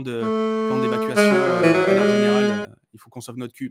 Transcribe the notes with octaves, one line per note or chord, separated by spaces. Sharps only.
A3
G#3
F#3
F3
E3
F#3
G3
G#3